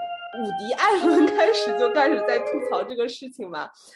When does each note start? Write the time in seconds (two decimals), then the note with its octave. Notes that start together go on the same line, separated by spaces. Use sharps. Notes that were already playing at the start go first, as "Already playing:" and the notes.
Already playing: F5
0.33 G5
1.00 G#4 F5
1.18 G#5
1.34 G5
1.52 D#5
1.69 F5
2.03 D#5
2.31 D5
2.37 C5
2.45 D5
2.52 C5
2.60 B4